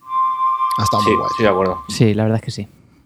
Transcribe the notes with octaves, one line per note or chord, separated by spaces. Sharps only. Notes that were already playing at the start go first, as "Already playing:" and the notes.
C6 D6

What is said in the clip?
Ha estado Sí, muy guay. estoy de acuerdo. Sí, la verdad es que sí.